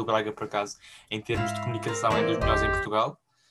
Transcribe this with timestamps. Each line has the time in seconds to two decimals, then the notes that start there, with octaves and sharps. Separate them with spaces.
1.34 G#2 C4 E4 F5
1.88 C4 A#4
2.10 E3 A#3 C4 D5
2.41 G1 E2 D3 G4 D#5 C6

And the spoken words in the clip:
O Braga, por acaso, em termos de comunicação, é dos melhores em Portugal.